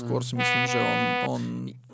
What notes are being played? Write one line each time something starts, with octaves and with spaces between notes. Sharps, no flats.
B3
B3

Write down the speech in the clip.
Skôr si myslím, že on, on